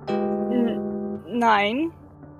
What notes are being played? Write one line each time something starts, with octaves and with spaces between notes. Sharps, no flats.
G#3 F4 G4 B4 D#5 G5